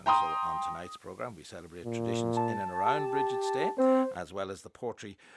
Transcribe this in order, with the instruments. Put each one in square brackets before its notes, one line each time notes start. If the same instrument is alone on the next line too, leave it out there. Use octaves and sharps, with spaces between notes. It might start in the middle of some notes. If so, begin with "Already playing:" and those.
[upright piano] G5 A#5 C6 D#6
[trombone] A#2
[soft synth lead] A5
[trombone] G4 [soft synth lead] A5
[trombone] C4 [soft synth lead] C5